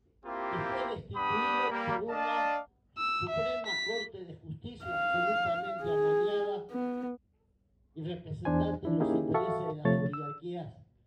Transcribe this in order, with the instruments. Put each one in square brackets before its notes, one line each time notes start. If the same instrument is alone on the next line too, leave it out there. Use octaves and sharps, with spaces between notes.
[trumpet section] A#3 C4 E4 F4 G4
G3 B3 D4 G4 B5 D#6
G3 A#3
D4 D5 D#5 F5 A5
[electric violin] E6
E5
B6
[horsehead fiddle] F5
G#4
B3
[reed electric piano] E2 D4 C5 G#5
E3 D4 E4
A#3 C#4 D#4 E4 G4 G#4
F#4 A4 E5 F5 A5 C#6
C3 F3 A3 C#5 A6
E6